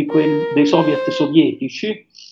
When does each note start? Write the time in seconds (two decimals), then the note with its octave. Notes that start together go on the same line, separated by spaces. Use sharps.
0.11 A#4
0.74 C5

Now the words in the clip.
quel, dei soviet sovietici,